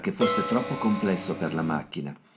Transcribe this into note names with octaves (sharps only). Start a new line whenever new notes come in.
G2 C#4 B4 E5 C6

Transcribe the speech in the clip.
che fosse troppo complesso per la macchina,